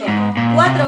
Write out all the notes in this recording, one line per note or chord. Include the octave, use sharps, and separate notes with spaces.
G#2
A#2
C3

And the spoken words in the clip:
cinco. Cuatro